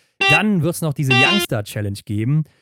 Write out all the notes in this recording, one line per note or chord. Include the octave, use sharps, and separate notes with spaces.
G4
G4
F4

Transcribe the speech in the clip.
Dann wird es noch diese Youngster Challenge geben.